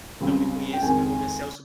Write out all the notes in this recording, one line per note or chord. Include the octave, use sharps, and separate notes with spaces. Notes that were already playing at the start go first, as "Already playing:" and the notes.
C#2 C#3 G3 C4
G5
F2 D#3 G#3 C4 G#5